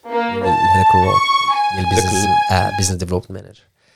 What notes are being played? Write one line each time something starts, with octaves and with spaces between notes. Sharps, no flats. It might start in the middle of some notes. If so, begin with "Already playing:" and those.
A#3
A5
C#6
G#5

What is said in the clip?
لهذاك ال role ديال داك business ال- آه business development manager